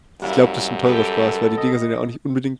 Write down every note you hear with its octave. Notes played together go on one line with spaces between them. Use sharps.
F#2 G3 A#3 E4
G4 A4 B4
D#5